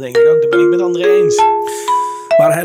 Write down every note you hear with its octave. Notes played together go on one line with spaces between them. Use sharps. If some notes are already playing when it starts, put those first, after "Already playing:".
A#4
F4
G#4
A5
B5
E5